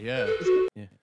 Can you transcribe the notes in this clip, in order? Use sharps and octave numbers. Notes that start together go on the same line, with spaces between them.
B4
A4
F#4